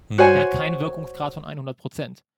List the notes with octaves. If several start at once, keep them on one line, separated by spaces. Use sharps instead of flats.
F#4 C5 C#5 G#5